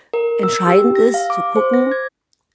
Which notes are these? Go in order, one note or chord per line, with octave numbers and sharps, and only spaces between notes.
A#4
E6
G4
A#6
F5
D6
C5
A#6
G#6